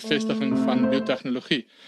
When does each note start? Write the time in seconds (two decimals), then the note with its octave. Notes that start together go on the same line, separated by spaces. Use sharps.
0.02 A3
0.51 C3
0.83 C5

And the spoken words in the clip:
vestiging van biotehnologie.